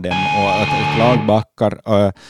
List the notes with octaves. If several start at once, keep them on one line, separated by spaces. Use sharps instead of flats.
D2 G#5